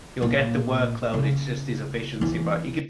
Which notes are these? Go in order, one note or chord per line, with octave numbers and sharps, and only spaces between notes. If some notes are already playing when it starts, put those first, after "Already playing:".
A#2
C#3
E3 C#4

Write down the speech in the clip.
he'll get the workload. It's just his efficiency, but he could